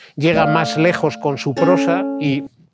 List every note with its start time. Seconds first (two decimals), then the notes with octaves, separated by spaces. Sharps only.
0.33 A3 D5 F5
1.57 C#4 A4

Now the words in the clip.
llega más lejos con su prosa y